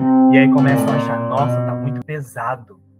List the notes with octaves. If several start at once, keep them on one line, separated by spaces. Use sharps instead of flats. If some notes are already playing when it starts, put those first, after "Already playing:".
Already playing: C3
B2
A#2
A2
A#2
B2